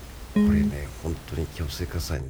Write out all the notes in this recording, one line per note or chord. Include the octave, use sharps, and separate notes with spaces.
G#3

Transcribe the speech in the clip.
これね、本当に気をつけくださいね。